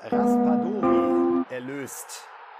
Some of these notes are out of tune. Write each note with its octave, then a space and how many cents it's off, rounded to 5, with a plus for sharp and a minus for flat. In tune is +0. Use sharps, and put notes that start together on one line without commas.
G#3 +30 B3 -35
C4 +0 F4 -25 D6 +30